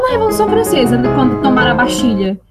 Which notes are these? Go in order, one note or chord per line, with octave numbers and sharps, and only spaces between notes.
F#2 C#5
E3 G#3 G#4
G#2 F#4
D#3 F#3 G#4
C2 F#4
C3 E3 G#3 G#4
G#2
E3 G#3
A4
D#2 C5
D#3 F#3
G#2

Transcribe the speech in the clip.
na Revolução Francesa, né, quando tomaram a Bastilha.